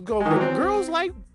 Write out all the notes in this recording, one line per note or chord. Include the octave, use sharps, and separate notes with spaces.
G#3
D#3
E3
F#3
C4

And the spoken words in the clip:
Go over. Girls like